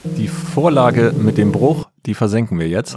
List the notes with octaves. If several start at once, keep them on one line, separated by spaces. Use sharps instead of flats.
D#3 F3
D#3 F3
C3
C#3
D3
D#3
D3 E3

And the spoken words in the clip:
Die Vorlage mit dem Bruch, die versenken wir jetzt.